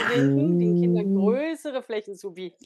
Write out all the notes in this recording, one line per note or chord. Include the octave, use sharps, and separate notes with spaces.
C#3
F3
G3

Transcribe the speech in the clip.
zu denken, den Kindern größere Flächen zu bieten.